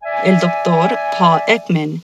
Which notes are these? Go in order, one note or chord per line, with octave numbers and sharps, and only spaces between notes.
D5 E5 G#5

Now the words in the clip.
el Dr. Paul Ekman,